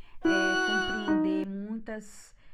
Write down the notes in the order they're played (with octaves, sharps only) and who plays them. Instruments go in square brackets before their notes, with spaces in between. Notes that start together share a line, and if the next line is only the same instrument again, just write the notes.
[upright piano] E4 [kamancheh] F#4 F#6
[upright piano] D#4